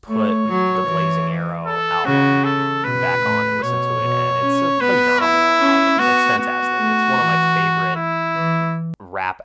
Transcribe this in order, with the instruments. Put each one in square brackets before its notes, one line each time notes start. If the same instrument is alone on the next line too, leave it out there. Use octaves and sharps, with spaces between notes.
[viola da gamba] A3 [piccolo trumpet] C#5
[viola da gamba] F#3
E3
[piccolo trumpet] A4
[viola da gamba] C#3 [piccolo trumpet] F#4
[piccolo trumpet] A4
[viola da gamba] B2 [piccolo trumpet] B4
[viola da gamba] A2
[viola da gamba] B2 [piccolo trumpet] C#5
[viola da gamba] B2
C#4
[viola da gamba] B3 [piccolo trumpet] B4
[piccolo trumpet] E4
[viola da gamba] C#4
[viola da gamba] B3 [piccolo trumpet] F#4
[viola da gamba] B3 [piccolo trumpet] F#4
[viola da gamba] A3
E3
[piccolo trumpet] E4
[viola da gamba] E3